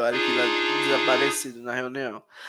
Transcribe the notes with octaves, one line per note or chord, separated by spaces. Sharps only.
D4 D#4 F4 G#4